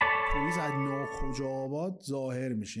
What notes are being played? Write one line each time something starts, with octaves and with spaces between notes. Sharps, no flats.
A4 C#5 D5 A5 B5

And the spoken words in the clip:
پلیس از ناکجا آباد ظاهر میشه.